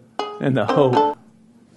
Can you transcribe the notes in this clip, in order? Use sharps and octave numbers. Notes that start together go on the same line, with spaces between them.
G#4
D3 C4 C5
A3 D4 A4